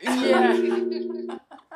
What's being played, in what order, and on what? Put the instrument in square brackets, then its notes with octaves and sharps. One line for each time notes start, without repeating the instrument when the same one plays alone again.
[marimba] A#3 F4 F#4 A4 D#5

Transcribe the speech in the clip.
Yeah.